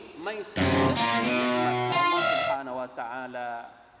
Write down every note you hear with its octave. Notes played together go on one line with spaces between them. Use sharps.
F#2 C3
A#3 F4
B2
F4
E5 F5